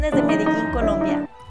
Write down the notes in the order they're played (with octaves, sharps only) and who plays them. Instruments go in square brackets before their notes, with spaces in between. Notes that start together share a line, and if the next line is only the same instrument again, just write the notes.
[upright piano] F#2 C#3 E3 D4
D#4
D#4
F#2 D3 E4
D#4
D4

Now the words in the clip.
desde Medellín, Colombia.